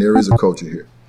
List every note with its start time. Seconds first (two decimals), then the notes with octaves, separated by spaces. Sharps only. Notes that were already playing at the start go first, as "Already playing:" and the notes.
0.15 C4
0.31 A#2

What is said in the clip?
There is a culture here,